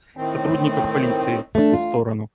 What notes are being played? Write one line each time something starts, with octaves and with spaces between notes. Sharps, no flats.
A2 D#3 C4
A3 D4
F4